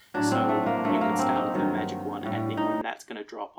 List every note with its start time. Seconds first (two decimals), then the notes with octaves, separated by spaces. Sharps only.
0.14 A2 F#3 D4
0.32 C4
0.49 A3
0.66 A#3
0.84 G2 F#3 A3
1.01 A#3
1.19 C4
1.36 D#4
1.54 G2 D#3 F#3
2.23 A2 G3
2.57 D#4